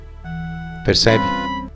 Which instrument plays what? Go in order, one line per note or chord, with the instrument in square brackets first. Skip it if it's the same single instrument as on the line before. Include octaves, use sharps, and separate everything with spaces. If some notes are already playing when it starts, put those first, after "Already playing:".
[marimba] E3 [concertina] F#5
[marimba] G3 [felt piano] C4 C#4 [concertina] F4 B4 [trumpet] B5